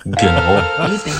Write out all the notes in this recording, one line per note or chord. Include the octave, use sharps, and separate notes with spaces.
A4 A#4 C5 F5 F6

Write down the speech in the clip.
Genau.